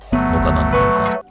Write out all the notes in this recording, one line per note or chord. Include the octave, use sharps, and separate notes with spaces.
G1 F#3 A3 B3
B4 C#6